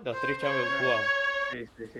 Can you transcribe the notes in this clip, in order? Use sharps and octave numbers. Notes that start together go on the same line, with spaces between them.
C5
C#5